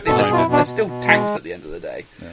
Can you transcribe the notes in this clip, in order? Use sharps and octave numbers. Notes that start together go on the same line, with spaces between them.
B2 A4
B2 G#4
F4
E4
B2
D4
B2
B2
G#3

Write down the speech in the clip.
get behind there's, and there's still tanks at the end of the day.